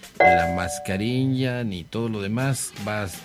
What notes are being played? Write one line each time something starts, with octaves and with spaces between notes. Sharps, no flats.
D5 F#5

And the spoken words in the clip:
la mascarilla ni todo lo demás va,